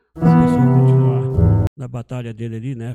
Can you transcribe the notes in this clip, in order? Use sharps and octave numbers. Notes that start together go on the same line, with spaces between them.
E3 B3
C3
G#1 E2